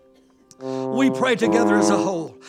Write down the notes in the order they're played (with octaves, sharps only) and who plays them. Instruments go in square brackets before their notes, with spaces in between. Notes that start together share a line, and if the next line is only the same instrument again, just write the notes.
[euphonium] C3
[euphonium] G#2 [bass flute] E4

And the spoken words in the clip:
we pray together as a whole.